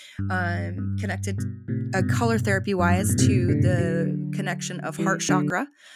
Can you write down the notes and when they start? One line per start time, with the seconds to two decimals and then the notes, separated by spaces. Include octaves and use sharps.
0.19 G2
0.78 G2
1.38 G2 B2
1.68 A2 C3
1.98 G2 B2
2.79 F#2
2.89 G2
2.99 A2
3.09 B2
3.19 A2 C3
3.49 B2 D3
3.78 D3 F#3
4.99 E3 G3
5.29 D3 F#3